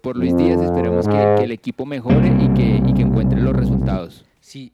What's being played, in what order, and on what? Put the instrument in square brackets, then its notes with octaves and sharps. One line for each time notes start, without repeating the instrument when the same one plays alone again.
[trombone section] F2
G#2
[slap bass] B1 C3 G3 A#3